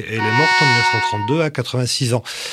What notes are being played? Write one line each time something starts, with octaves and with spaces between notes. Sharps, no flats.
F#4 A#5